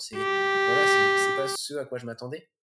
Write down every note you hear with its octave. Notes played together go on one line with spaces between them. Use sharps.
G4